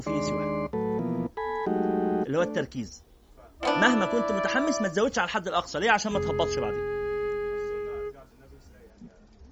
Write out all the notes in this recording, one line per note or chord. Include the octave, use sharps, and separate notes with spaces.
D#2 G#3 D4 D5 C6
A2 F#3 A3 A4 B4
B2 E3 F3 A#3 B3
A4 G#5 B5
F#3 G#3 A3 D#4 F#4 G4
A3 D4
F3 B3 D4 E4 D5
F1 G#3 G#4